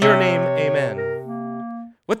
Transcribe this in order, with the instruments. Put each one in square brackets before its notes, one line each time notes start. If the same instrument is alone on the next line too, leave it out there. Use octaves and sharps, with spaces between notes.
[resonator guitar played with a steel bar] C3 [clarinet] C#5
[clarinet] A#4
A#3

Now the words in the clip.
your name, amen. What